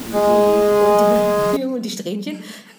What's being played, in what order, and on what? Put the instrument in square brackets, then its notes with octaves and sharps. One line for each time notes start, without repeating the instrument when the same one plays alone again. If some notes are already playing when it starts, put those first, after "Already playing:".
[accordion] G#3